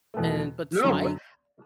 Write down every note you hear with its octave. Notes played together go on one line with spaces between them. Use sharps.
E2 B2 A3
F#2 D3 F#3